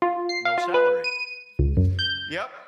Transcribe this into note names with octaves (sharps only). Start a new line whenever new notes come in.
F4
C7
F5
F4
B4
D#7
C#2
F#2
G6